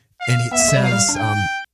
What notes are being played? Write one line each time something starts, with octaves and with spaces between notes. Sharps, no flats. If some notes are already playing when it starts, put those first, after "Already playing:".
F5
B3 E5
A#3
G#3
G3
F#3 F5
G3
D4
G5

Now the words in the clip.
And it says um